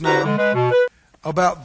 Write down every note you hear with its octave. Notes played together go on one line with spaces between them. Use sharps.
E4 F#4 G4 B4 C5 A#5
D3 G#3
G#3 B4
B2
B4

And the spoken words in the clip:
now about